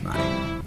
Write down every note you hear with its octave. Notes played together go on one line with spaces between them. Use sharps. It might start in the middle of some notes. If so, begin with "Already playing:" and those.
F2 C3 E3 G3 E4